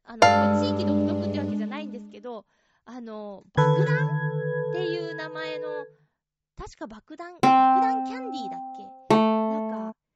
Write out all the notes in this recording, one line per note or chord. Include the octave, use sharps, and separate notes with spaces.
G2 G3 G#3 D4 A4 F5
D3 D#3 A4 B4 G#6
C4
A3